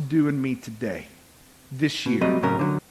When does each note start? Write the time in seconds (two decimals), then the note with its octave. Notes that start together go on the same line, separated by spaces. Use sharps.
2.06 B2
2.21 F#3 G3 A3 C4 D#5
2.43 A2 C#3 F#3 C#4 A#4
2.59 D3 F3 F#3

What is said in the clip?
do in me today, this year?